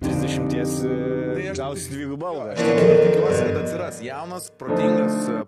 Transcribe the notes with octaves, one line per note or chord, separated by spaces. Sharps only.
F2 D3 C4 D#4 G4 D5
A#2 E3 B3 C#4 D4
F2 D#3
G2 B2
D3 F3 A3 D#4